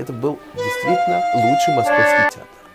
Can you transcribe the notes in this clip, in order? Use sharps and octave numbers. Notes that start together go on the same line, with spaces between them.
B4
F5
D4 C#5